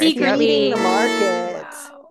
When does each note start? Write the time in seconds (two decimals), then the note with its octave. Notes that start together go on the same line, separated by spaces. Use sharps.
0.19 C3 G#4 C5
0.75 F#3 A#3 E4 A4 B6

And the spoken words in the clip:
Secretly the market. Wow.